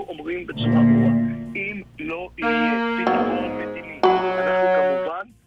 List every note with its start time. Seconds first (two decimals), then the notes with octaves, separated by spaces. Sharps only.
0.53 D2 A#2
2.42 A#3
3.07 G#2 F#3 A#3 B3
4.03 F#3 F#4 B5